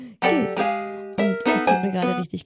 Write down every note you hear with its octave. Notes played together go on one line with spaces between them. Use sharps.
F#3 G4 A4 D5 G5
G#3 G4 G#4 F5
A#4 E5
B3 D#4 A4 E5
F#3 C5 G#5
B3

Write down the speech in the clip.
Geht's. Und das tut mir gerade richtig